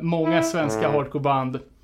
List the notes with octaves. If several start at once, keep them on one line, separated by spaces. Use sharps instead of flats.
E4
A2